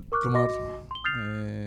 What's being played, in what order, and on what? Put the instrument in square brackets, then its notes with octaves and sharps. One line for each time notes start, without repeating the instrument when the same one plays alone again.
[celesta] A#4 C#6 D6 F6 F#6
F#4 D#5 C6 D6 A#6
C6 G7
D#6 F6 G6 A6 C7 F7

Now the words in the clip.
כלומר, אה,